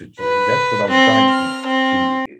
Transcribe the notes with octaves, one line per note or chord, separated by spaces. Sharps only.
B4
C4
F6
C4